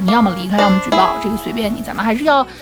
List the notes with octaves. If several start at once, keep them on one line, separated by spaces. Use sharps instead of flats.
A#3
D4 C5
E4 G#4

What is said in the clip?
你要么离开，要么举报，这个随便你。咱们还是要